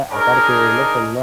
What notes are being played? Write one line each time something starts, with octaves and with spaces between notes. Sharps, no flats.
D4 D#4 G#4 A#4 C#5 D#5